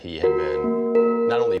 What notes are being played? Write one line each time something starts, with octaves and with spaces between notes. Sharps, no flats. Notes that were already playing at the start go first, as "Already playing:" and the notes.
F#4 A#4
A#3
A#4